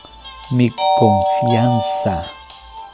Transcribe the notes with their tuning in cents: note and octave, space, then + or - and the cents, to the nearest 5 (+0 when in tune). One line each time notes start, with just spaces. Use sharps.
D5 +0 F#5 +45 A#5 +0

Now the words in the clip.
mi confianza.